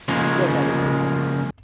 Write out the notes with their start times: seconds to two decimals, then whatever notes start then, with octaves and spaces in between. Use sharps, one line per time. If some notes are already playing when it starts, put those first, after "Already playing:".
0.08 C#3 F3 G#3 A#3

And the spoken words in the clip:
Sehr geile Szene, ja.